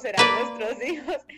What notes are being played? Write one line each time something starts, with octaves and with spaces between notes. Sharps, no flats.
A#3 B4 D5